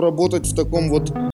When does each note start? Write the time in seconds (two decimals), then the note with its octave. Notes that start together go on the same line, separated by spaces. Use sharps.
0.25 G#2
0.44 G#1
0.76 D#3
0.96 C#3
1.16 B3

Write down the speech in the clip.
работать в таком вот,